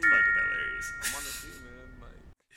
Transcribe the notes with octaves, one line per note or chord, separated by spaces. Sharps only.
F6 A6 A#6 C#7